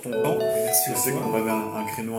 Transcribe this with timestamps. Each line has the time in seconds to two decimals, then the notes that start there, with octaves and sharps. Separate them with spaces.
0.12 B2 A3 F#4 A4 C#5
0.40 E5
0.68 F#5
0.95 B5
1.23 E2 C#3 A3 E4 A4 A5
1.50 B5
1.78 A5